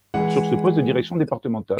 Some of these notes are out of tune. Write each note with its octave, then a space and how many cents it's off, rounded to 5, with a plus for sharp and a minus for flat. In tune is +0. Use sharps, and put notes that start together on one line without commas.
E3 -10 G#3 +0 F#5 +0